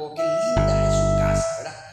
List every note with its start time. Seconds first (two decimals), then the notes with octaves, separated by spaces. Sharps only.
0.19 E5
0.57 G1